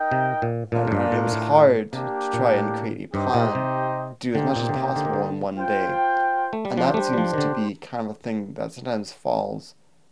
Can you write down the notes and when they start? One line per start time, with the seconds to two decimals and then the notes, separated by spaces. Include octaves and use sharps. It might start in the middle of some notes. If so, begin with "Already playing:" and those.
Already playing: D#4 A#4 D#5 G5
0.11 C3
0.42 A#2
0.72 A#2 A3 D4 F4 A#4 F5
0.87 A2
0.92 G2
1.12 A2
1.27 A#2
1.33 A2
1.93 C3 A#3 D4 G4
2.33 A#2
2.53 A2
3.14 G2 D#4 G4 C5 D#5 G5
3.34 A#2
3.55 C3
4.35 D3 A#3 D#4 G4 C5 G5
4.56 A#2
4.69 D3
4.76 C3
4.96 D3
5.05 D#3
5.14 D3
5.56 F4 C5 G5
6.53 A3
6.65 G3
6.77 F3 D4 G4 C5
6.94 A3
6.97 G3
7.13 G3
7.18 F3
7.33 D#3
7.38 D3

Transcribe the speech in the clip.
and, it was hard to try and create a plan do as much as possible in one day. And that seems to be kind of a thing that sometimes falls